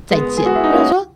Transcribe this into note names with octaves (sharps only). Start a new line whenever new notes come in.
G#3 B3
G#4
F#4
E4
D#4
A#3 C#4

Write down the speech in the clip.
再见。我想说。